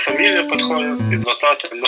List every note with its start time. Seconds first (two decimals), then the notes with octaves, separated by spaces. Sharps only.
0.09 D4
0.54 B3
0.99 A2